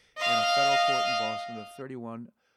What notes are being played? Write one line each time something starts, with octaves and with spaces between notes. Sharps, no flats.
D#5 F5